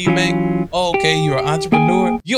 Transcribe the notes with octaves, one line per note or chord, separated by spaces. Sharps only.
E3 F#3 C#4 F4
G4
A#3 G#4 G5 G#5